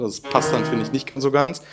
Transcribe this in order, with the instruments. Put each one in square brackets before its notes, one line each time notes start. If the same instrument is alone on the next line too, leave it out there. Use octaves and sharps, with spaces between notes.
[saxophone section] C#3
[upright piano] C2 C3 F#3 C#4 F4 [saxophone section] D#3